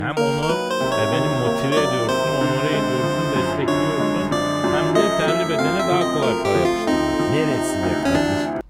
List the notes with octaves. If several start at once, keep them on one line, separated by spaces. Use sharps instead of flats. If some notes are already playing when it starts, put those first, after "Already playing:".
Already playing: D#3
A#3 A#4
A#4
F#3 B4
C5
C3
C#5
D#3
A#3
C#5
F#3 D5
C3 C5
D3
G#3
F3
F#2
D3 C#5
G#3
F3 D5
F#2
A3 D#5
F3 E5
C4 F5
E5
F3
D#5
A3 A#4
G4
F3
F4
C4 D#4
F3
C3
D2
C#4
E3 D4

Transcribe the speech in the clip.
Hem onu efendim motive ediyorsun, onlara ediyorsun, destekliyorsun. Hem de terli bedene daha kolay para yapıştırıyorsun. Neresine Kadir?